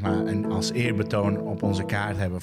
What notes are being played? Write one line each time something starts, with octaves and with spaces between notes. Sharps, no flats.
E3 A3 E4
E3 A3 E4
E3 A3 E4
E3 A3 E4
G2 E3 A#3
E3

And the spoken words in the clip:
maar een, als eerbetoon op onze kaart hebben